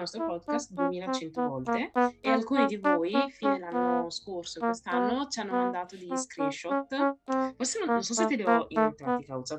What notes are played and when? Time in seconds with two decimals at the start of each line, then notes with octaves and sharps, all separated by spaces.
0.19 E4
0.48 D4
0.78 C#4
1.07 C4
1.37 B3
1.67 A#3
1.96 B3
2.26 C4
2.56 C#4
2.85 D4
3.14 C#4
3.44 C#4
3.73 B3
4.62 A#3
4.92 B3
5.52 B3
6.10 C4
6.39 C#4
6.70 C#4
7.00 C#4
7.29 C4
7.88 A#3
8.18 A3
8.47 A#3
8.77 A3
9.06 B3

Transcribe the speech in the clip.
nostro podcast 2100 volte e alcuni di voi, fine l'anno scorso e quest'anno, ci hanno mandato degli screenshot. Forse non, non so se te li ho inoltrati, causa,